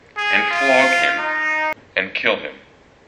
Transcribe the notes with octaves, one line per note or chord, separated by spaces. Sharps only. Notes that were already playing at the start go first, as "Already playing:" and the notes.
G#4
F4
D#4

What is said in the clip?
and flog him, and kill him.